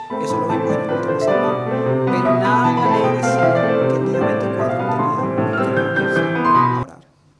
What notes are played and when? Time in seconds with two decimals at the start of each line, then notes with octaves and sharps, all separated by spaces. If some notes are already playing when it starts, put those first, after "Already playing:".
Already playing: A5
0.10 A3 C4 B5
0.30 A2 B5
0.49 E3 A3 C4 A5
0.69 A2 D5
0.89 F3 C4 B4
1.08 D3 C5
1.21 E5
1.27 G3 B3 D5
1.47 B2
1.66 A3 C4
1.86 C3
2.06 G3 B3
2.25 B2 E5
2.44 B3 B5
2.64 E3 A5
2.77 B5
2.84 A3 C4
2.91 A5
3.03 B2 G5
3.23 A3 C4 F5
3.39 F5
3.43 E3 E5
3.55 D5
3.62 A3 C4
3.69 C5
3.81 C3 C5
4.01 E3 G3
4.14 C5
4.21 A2 D5
4.40 G3 C4
4.59 B2 E5
4.69 F5
4.79 G3 B3 F5
4.89 A5
4.98 A2 C6
5.18 E3 G3 C4
5.38 A2
5.53 F6
5.57 G3 C4 E6
5.77 E3 G6
5.96 G3 C4 G6
6.16 E3 G6
6.35 B3
6.45 C6
6.55 B2 B5